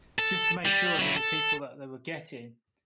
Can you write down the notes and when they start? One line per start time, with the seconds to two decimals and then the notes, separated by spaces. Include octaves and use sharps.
0.19 A4
0.65 G3
0.98 F#3 E4
1.16 A4